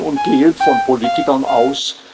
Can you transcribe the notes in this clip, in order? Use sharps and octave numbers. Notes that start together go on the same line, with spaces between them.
G#5
G5
F5
F5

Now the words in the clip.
und gehen von Politikern aus,